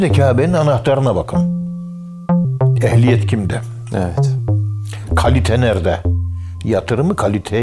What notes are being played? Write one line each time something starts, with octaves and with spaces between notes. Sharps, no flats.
G2
A#2
F3
F3
C3
C3
A#2
A#2
A#2
G#2
G2
G#2
A#2
C#3
C3
A#2
G#2
E2
E2
F2
F2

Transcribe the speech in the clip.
de Kabe'nin anahtarına bakın. Ehliyet kimde? Evet. Kalite nerede? Yatırımı kaliteye